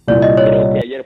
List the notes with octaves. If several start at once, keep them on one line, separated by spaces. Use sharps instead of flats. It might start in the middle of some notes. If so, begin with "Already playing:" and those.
C2 A#2 G3 D5
D#5
C#5